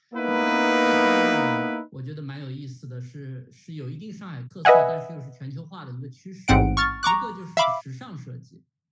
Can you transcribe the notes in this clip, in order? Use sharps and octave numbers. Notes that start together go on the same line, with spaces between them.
A#3 B3 D#4 E4 B4
B4 D#5 E5 F#5 G#5
A1 G#2 C4 F#5 D7
C#6 F6 A6
A#5 C#6 D6 F#6
E5 F5 B5 D6